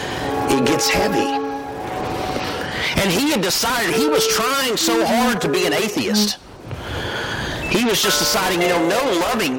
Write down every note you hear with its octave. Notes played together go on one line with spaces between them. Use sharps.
C#4 A4 G#5
A4
E4
A#3
G#4
G#3
E7
A#2 D4 C6 E6 F#6
D#2 C#3 C5 F5 C7
C#3